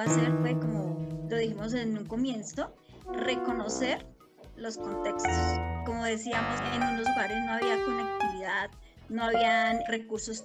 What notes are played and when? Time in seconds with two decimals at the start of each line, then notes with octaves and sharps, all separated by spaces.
0.06 D#3 E3
3.07 B3 F4 F#4
3.62 C2
4.75 D4 F4 A4
5.25 E2 F#5 A#5
6.33 G1
6.81 G5
7.06 G5
7.62 G4
8.20 G#5
9.34 F5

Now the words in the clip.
hacer fue, como lo dijimos en un comienzo, reconocer los contextos. Como decíamos, en unos lugares no había conectividad, no habían recursos